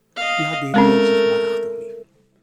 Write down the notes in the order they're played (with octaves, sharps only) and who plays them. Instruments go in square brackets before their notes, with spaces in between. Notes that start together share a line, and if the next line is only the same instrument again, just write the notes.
[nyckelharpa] D#5 F5
[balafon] G#3 C4 C#4 [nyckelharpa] A3 A#4